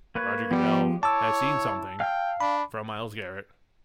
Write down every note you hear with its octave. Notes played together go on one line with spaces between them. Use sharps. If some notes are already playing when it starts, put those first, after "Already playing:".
A#3 B4 C#5
F3 G3 G#3 B3 G4
E4 C#5 A5 D6 E6
F5 G5 F6
D4 B5